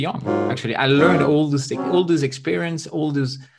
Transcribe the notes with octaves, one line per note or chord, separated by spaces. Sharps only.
G#2 F#3 A#3 F4
F#2 F3 A#3
C3 F#3 C#4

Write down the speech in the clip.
young. Actually, I learned all this all this experience, all those